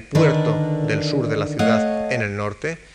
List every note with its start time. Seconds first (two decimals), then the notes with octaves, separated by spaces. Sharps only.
0.15 D3 D#3 D4 A#4 B4
1.59 A3 C#5 D#5 F5 F#5